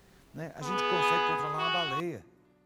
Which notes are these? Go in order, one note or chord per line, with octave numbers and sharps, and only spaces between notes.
B3 G#4
F#4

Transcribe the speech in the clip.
Né? A gente consegue controlar uma baleia,